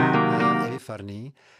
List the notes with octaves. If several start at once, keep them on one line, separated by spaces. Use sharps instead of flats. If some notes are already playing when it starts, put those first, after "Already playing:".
Already playing: C3 D#3 F#3
A#3
A#3